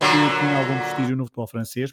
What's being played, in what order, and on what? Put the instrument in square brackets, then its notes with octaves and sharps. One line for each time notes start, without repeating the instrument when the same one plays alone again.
[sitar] A#2 D3 F#3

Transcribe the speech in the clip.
que tinha algum prestígio no futebol francês,